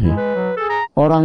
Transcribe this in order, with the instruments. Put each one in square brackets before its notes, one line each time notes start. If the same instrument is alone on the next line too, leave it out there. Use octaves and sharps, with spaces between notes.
[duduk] G#3 [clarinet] E4
[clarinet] B4
[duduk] F#3
[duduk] G#4 [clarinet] A4
[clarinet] A#5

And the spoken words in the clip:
ya? Orang